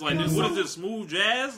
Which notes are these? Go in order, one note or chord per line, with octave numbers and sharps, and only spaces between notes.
E3
D#3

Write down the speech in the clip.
Like, you know, this, what is some- this, smooth jazz?